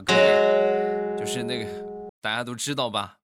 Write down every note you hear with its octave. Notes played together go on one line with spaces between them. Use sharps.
F#3 G#3